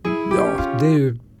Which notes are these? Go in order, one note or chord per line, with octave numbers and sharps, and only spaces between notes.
E4 G#4
G4
C#4
F4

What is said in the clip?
ja det är ju